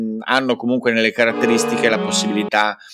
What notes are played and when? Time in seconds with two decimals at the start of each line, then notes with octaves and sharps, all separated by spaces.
1.30 D3 A#3 G#4 B4
1.96 F#3 G#3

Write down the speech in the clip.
hanno comunque nelle caratteristiche la possibilità